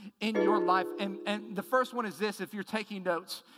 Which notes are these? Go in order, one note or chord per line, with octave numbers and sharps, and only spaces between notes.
D#4 F4 G4 G#4 B4 D#5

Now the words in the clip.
in your life. And, and the first one is this if you're taking notes.